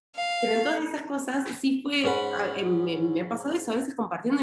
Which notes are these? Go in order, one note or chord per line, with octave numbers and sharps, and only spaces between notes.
F5
G#2 C#4 F#5 B5